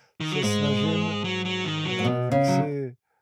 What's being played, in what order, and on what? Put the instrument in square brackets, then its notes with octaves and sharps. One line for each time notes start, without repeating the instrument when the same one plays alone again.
[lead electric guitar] D#3
F#3
[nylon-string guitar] G#2 [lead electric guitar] G#3
[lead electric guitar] F#3
F#3
D#3
F#3
[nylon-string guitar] G#2
B2
C#3
F#3